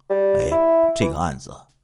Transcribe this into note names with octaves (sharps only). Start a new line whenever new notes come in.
G3
E4
E3